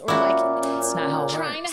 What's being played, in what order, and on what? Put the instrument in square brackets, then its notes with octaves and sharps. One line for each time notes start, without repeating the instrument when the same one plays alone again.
[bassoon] A#2 [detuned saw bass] C#4 [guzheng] E4 F#4 [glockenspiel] D6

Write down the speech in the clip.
Or like, It's not how it trying works.